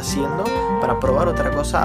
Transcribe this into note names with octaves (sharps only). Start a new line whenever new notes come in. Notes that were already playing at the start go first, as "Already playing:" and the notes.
Already playing: C4 G4
A#4
C4 G4 A#4
G3 A#3 G4 C5
D5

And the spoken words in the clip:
haciendo para probar otra cosa